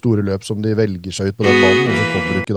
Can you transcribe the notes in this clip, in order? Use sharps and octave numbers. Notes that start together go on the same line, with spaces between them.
B3 F#4 G#4
E3 A#3 B4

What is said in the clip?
store løp som de velger seg ut på den banen, og så kommer du ikke